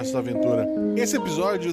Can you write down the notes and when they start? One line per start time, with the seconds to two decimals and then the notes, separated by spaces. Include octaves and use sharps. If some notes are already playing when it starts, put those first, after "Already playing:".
Already playing: C4
0.35 D#4
0.77 G#3
1.18 A#4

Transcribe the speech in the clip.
essa aventura. Esse episódio